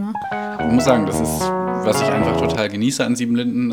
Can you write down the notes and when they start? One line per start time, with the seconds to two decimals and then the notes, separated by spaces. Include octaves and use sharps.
0.15 G#5
0.24 G5
0.31 G#3 F#5
0.59 D#2 F#5
0.79 E5
0.86 D#3 F5
1.13 D#2
1.41 F#3
1.67 B3
1.94 C#3 F5
2.02 E5
2.08 D#5
2.16 E5
2.21 E2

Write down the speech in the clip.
Ne? Ich muss sagen, das ist, was ich einfach total genieße an Siebenlinden.